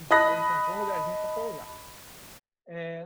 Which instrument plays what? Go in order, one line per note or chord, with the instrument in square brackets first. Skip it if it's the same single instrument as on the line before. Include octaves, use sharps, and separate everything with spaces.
[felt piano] D#5 A5 B5 D#6 F#6 A#6